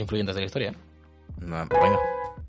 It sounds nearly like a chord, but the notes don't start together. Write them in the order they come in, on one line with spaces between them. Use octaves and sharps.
B4 G#5 C5 B5